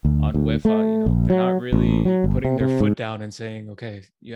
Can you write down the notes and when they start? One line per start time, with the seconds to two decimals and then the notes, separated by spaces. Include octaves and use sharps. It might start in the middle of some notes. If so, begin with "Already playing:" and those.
0.05 D2
0.34 D2
0.65 A3
1.06 A#1
1.30 F#3
1.72 A1
2.05 F#3
2.24 G1
2.45 C3
2.61 C3
2.80 G#2